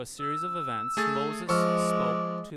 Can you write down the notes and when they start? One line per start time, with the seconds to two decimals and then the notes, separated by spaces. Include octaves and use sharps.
0.20 E6
0.97 A3 G#4 A6
1.49 F3 G#3 D5 C#6 E6 F6